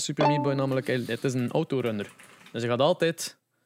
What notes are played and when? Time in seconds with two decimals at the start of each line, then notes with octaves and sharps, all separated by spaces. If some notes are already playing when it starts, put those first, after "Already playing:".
0.21 D4 D#5 A5